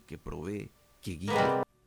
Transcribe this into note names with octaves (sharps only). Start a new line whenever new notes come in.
C3 G3 G#3 A#3 B3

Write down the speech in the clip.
que provee, que guía,